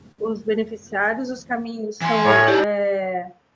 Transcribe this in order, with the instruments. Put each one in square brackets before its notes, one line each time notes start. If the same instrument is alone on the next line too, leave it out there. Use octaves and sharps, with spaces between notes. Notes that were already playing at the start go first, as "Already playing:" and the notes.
[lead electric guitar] E3 C6 [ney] G#5
[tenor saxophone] A2 [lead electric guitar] C#5
[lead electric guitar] D#4 D5 [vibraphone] E4 G4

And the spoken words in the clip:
os beneficiários, os caminhos são, é,